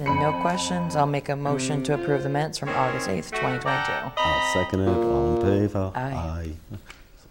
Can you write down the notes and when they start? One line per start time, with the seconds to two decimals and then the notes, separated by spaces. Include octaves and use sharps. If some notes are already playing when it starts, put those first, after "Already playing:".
0.06 F2 B5 C#7
1.44 C3
1.94 F4 C5
2.66 D#3 C4 C#4 C#5
3.32 A3 F#4
3.66 A4 D5 F#5 G5 A#5
4.18 C4 D#5 A#5 B5
4.86 A#2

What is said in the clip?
and no questions. I'll make a motion to approve the minutes from August 8th, 2022. I'll second it. All in favor? Aye. Aye.